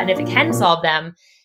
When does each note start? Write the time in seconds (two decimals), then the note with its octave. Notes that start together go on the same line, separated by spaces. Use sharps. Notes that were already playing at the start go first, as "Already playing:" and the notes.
Already playing: F#3 A#3
0.16 A#2 D4
0.50 B2